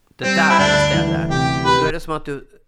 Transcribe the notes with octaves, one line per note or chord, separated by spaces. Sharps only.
G3 C4
E4
D2 D4
E3
C3 G4
G4 B4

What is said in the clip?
det där istället. Då är det som att du